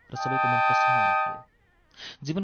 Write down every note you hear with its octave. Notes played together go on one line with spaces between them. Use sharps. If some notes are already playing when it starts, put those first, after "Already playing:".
D#5 G5 A5 D#6